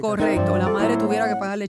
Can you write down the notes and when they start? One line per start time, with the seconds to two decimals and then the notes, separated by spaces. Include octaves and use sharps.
0.20 C3 C4 D#4 A#4
0.37 G2 F3 C4 D5
0.66 F4 A4 D5
0.80 A2 F#3 A3 A#3 E4 C5
1.08 F#5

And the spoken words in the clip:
caso. Correcto, la madre tuviera que pagarle